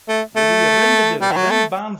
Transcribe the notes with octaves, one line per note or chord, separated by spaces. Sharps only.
A3
A3
G3
D#3
F#3
A3